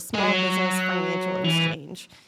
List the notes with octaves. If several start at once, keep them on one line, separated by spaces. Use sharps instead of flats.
G#3
F#3
E3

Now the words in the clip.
Small Business Financial Exchange.